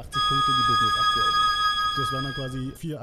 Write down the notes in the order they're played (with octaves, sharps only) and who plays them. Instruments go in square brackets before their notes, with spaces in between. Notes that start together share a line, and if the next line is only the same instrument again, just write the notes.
[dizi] D#6 [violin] G#6